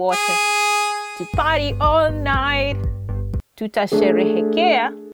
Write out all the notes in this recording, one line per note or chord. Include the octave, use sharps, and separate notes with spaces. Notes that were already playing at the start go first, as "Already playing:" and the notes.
G#4
A3 D4 G#4